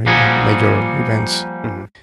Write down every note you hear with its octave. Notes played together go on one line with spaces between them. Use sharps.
F3 G3 A#3 F#4 G#4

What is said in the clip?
uh, major events. Mhm.